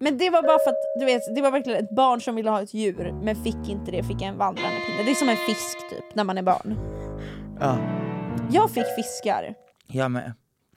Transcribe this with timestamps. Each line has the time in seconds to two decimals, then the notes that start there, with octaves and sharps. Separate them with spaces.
0.43 C#5 D#5
2.96 D2
3.28 D#2
3.92 A#1
4.56 F4 D#5
6.72 G#1
7.58 B2 D3 E3 F#3 A3
8.25 F1 A#2 A#3
8.77 B4 C#5 D5 F5 F#5